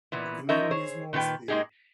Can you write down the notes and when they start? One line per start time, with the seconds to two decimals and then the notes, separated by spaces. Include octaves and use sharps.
0.12 A#2 E3 B3
0.49 F3 C#4 D#4 A#4 E5
0.71 G#4 C5 C#5
1.13 A#2 D#3 A3 B4 G5
1.48 G#3 A#3 D#4 G4 G#4